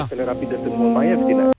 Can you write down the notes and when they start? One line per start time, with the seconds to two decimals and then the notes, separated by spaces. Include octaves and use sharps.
0.16 C2 A#2 F3 C4
0.66 A#3
1.16 C4